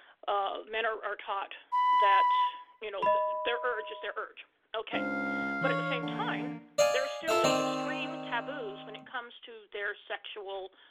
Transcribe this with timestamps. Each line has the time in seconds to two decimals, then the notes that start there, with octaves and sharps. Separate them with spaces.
1.72 B5
3.02 D#5 B5
4.93 C#2 D4 C5 F5
5.61 E3 D4 C#5
6.02 D3 A#3
6.78 D5 D#5 F5 G#5
7.28 E4 F4 A4 E5
7.44 D#3 C4 D#4 D5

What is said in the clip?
Uh, men are, are taught that you know th- their urge is their urge. Okay, but at the same time, there still is extreme taboos when it comes to their sexual